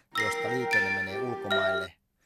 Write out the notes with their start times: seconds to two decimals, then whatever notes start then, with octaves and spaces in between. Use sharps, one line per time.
0.15 A#4 G5 E6 A#6 C7
0.71 A6 D7
1.10 G4
1.51 E5 F6